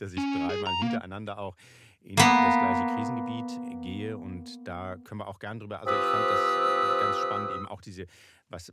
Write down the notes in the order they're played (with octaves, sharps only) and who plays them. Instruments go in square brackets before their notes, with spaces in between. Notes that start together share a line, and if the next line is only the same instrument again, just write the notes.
[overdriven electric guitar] C#4
G#4
A#5
A#3
[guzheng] A#3 B3
[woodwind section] F3 C4 G4 B4 D#6 E6